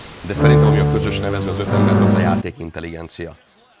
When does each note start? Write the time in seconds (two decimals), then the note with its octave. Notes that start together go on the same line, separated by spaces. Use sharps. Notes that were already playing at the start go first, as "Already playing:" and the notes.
0.37 D2 D3
0.98 G2
1.67 G#2 B2 F#3 G3 A#3